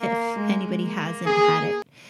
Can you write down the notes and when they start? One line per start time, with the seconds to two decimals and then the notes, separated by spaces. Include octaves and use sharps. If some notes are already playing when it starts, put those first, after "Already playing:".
Already playing: A#3
0.34 G#3
0.80 A#3
1.26 G#4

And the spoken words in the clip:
if anybody hasn't had it